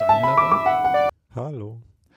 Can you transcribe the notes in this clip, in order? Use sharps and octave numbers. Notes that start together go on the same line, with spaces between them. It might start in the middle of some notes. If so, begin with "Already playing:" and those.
Already playing: E5
A5
B5
D6
D6
F#5
F#5
D5